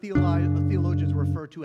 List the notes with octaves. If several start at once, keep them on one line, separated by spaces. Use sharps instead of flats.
F#2 C#3 D4